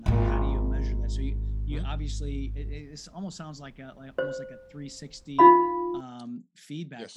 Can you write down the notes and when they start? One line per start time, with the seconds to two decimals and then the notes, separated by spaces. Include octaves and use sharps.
0.06 G#1 A#2
4.18 C5
5.39 D#4 F4 F5 B5